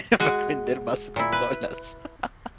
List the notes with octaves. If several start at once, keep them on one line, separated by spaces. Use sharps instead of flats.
G#3 F#4 G#5
A#2 E4
B4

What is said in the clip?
para vender más consolas.